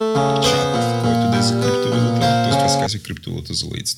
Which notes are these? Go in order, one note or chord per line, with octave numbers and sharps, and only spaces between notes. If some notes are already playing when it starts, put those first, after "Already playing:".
Already playing: A3
C#3
B3 C5
A#2
A#2
G3
B3
A#2
A#3 C5
C#3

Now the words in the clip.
чат, който да е за криптовалута. Тоест това се казва криптовалута за лаици.